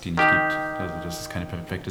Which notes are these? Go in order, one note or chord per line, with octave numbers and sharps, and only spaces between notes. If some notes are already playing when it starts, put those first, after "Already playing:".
D#3 G4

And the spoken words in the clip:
die nicht gibt. Also, dass es keine perfekte